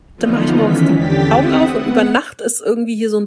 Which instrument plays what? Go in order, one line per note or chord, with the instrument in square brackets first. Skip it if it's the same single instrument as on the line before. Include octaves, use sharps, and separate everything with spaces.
[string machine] D3 E3 F3 B3 D#4 F4
D#3 E3 G#3 C#4 B6
E2 D3 G4 G5 A6 B6
C4 E5 F#5 D#6
B3 F#5